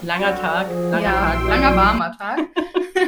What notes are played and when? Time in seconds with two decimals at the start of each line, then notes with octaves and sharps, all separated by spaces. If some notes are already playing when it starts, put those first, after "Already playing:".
0.20 D3 C4 F#4 D5
0.67 F3 G#4 C5
1.06 A#1 E3 F#4 G5 C6 E6
1.47 D5